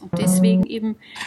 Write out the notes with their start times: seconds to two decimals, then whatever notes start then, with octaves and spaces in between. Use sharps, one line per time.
0.13 F3
0.22 F#3